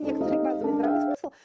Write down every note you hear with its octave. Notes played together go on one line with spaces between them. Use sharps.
C#4 D#4 A4 C5
C4 D#4 G4 D#5 F5
D4 A#4
D4 G#4 E5 F5 G5